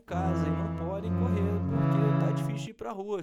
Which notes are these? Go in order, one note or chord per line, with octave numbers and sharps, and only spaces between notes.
F2 E3
F#2 F3
C#3 E3